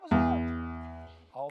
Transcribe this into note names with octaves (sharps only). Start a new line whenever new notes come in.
E2